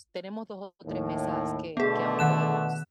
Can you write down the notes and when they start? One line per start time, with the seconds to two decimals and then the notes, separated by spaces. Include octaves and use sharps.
0.87 D#2 A2
1.77 B2 D3 A3 B3 G#4
2.19 D#3 F#6 E7